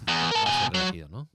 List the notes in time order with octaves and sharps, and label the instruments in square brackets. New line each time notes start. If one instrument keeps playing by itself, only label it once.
[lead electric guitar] E2
A#4 A5
B2 G#5
F#3